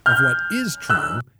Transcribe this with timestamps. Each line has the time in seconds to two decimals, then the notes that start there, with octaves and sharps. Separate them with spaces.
0.06 F6 G6
0.90 E6 F#6